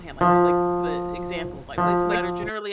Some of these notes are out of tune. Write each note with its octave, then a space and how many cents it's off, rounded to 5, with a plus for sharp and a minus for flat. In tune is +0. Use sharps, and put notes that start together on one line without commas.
F3 +10
F3 +10